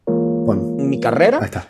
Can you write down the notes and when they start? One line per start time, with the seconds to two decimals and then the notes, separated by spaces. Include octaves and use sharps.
0.07 E3 G#3 A#3 F4 A#4 C#5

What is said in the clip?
Pon. Mi carrera. Ahí está.